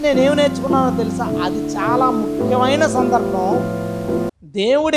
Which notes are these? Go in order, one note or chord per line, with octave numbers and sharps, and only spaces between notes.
G2 F3 C4 F4
G2 F3 C4 F4
D3 A3 E4
D3 A3 E4
A2 G3 B3 F4
A2 G3 B3 F4
A2 F3 B3 F4
A2 F3 B3 F4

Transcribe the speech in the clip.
నేనేమి నేర్చుకున్నానో తెలుసా? అది చాలా ముఖ్యమైన సందర్భం. దేవుడు